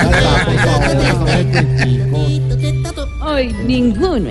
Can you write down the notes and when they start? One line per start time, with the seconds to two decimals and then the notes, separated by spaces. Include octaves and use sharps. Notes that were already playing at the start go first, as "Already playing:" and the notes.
0.03 B2
0.47 B2
0.93 C3
3.63 C3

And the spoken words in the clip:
acá, por favor. Hoy ninguno